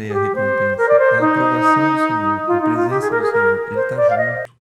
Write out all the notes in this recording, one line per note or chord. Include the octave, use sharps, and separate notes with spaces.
G#4
G4
C5
A#4
D5
C5
D#4
F4
D#4
F4
G4
G#4
A#4
G#4
A#4
C5
D5
F5
D#5